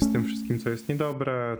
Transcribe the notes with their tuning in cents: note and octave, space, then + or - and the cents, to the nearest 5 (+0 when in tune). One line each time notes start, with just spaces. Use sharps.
A3 +0 C#4 +0